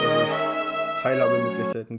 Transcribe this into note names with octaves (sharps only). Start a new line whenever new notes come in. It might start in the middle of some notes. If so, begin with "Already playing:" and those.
Already playing: D#3 G#3 C#4 D#5
E5
F#3 A3 C#4 C#5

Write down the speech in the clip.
dass es Teilhabemöglichkeiten